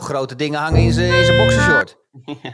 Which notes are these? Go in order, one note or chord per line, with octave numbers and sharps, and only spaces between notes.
D2 A#2
C5
D4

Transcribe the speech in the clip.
grote dingen hangen in zijn in zijn boxershort.